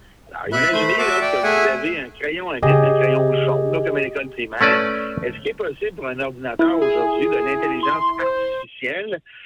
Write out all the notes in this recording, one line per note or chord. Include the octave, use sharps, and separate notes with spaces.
E5 B5 F#6
A3 C5 B5
F#4 E5 A5 D6
D5 G5
A3 G#4 E5 F#5 G#5
C#3 G4 G#4 D#5
A3 C#4 B4 D5
E4
G#4
C6
C5